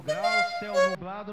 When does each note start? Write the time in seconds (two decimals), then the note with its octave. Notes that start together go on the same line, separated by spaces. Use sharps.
0.08 D#5
0.23 F5
0.74 C#5